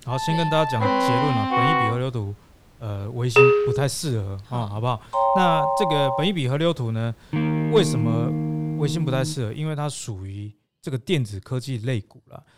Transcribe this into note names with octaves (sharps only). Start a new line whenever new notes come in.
A5
C4 B4 C#5
F#4 B4
G#4
C#5 G5 A#5 C6
D#3 A#3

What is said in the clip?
好，先跟大家讲结论啊。嗯、本一笔河流图，呃，维新不太适合啊，好不好？那这个本一笔河流图呢？为什么微星不太适合？因为它属于这个电子科技类股了。